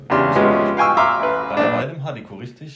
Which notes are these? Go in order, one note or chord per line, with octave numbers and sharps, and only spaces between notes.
E2 C#3 D4 G4 C6 F6
F3 G#3 B3 C#4 G4
F5 G5 G#5 C#6 E6
E5 F5 A#5 C6 D6 F6
A1 B4
A#1 D4